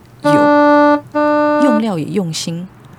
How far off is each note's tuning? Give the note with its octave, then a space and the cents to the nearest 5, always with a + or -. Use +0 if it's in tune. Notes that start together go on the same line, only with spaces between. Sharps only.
D4 -5
D4 +20